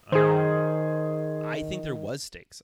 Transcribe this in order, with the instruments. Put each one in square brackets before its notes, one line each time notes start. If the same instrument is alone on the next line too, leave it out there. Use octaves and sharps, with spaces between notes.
[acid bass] D#3 [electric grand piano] G#4 C5